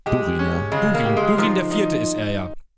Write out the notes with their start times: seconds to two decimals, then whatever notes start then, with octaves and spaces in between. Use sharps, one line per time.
0.06 G#3 G4
0.39 C#4
0.72 C#3 G#3
0.94 A#3
1.05 G4
1.17 G#3
1.38 F3 D#4
1.71 D#4